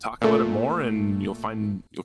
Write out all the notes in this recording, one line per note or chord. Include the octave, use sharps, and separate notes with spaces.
A#2 A3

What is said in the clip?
talk about it more and you'll find you'll